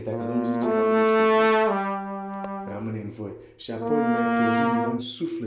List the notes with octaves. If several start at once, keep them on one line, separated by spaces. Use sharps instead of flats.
A#2
A3
G3
A#3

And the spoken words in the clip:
dacă Domnul zice, rămâneți cu voi, rămâne în voi. Și apoi mai târziu Ioan suflă,